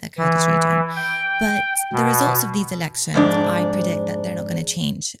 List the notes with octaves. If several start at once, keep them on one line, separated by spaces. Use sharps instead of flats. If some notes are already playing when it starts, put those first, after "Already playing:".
E3
G5
B2
F2 G#2 D4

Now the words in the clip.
the Kurdish region. But the results of these elections, I predict that they're not going to change